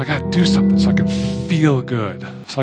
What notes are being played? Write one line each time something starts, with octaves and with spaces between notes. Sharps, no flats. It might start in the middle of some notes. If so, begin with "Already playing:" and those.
Already playing: B2 A#4
E2
G3
E2 B4
B2
E2
E3
E2
C3